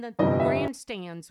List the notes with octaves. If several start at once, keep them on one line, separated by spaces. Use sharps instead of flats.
G1 F2 C3 E3 G3 D#5
E5